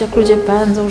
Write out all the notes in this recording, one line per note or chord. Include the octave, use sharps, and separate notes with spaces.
G#4